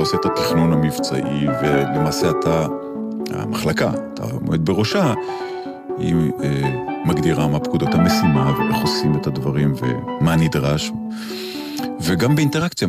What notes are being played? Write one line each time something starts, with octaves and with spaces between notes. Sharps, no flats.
G4
A4
E4 A4
B4
B3 D5
B3
C#4
C#4
C#4 E5
G5
C#4 F#5
C#4 A4
F#4 G4
C#4 A4
C#4
A3
F#4
A3
A3
C#4 C#5
C#4
C#4
G4
F#4 D5
B5
F#4 A5
G5
F#4 F#5
C#4
F#4
F#4
C#4
F#4 A5
D4 G5
F#4
B3
B3
A3 G5
E5
A3 G5
A5
G4 B5
B5
A3 A5
A5
F#4 B5
G3
G3
G3
B3 B5
B3 B5
B3 A5
B3
A3
A3
F#4
D4
B3 G5
B3
D4 A5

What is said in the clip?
עושה את התכנון המבצעי, ולמעשה אתה, המחלקה, אתה עומד בראשה, היא אה, מגדירה מה פקודות המשימה ואיך עושים את הדברים ומה נדרש. וגם באינטראקציה